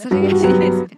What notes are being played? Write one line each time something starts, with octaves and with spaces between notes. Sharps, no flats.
G2 F#4
G4
F#4
F#3 B3 G4
F#4